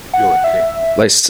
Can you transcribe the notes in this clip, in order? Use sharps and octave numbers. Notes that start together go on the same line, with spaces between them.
F#5
E5